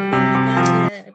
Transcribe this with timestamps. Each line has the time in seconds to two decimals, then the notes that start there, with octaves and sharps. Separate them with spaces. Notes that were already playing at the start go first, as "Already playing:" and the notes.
Already playing: G3
0.13 C3
0.35 C3
0.57 F3